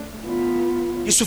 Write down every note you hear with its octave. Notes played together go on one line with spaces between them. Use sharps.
B3 F4